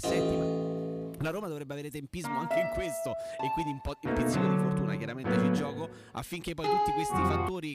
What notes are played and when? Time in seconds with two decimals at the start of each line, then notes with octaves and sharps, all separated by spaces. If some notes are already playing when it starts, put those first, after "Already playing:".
0.03 A1 F4 D#5 G5
2.24 A#3
2.50 E5
3.39 A5
4.05 B2 A3 A#3 D#4
4.32 D3 F#3 C5 A5
5.24 A2 F#3 A#3 B3
6.64 G#4
7.11 F2 F3 G3 F#4